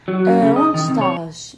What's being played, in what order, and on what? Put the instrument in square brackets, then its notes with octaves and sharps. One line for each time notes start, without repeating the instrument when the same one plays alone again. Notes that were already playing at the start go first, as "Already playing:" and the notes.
[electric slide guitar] F#3
F#2
C#3
D#5
D#3
C3
C#5